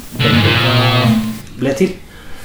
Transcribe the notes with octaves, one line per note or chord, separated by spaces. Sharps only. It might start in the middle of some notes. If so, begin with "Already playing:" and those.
D3
G#2
A#2
A#2